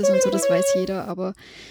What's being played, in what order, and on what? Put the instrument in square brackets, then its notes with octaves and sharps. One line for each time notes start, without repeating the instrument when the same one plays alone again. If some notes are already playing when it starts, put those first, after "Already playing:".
[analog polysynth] C#5
C5
B4
E4
C#5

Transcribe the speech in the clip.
ist und so, das weiß jeder, aber